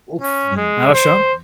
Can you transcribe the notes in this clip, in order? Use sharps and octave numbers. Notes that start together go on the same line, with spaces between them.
C#4
G#3
C5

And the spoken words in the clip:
أوف. عرفت شلون؟